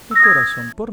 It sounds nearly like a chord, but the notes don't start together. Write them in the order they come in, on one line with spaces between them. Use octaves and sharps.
E6 A#6 D#6 G#6